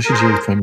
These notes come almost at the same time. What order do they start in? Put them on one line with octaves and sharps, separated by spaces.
A#4 G#4 C5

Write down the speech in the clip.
się dzieje w Twoim